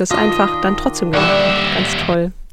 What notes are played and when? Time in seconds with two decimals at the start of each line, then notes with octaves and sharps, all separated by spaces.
0.11 D#3 D4 F4 D#5
1.14 D#2 D3 G3 E5 F#5 C#6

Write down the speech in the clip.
das einfach dann trotzdem gemacht hat. Ganz toll.